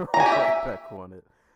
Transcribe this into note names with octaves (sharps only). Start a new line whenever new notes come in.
A#5
G#5
G4
E5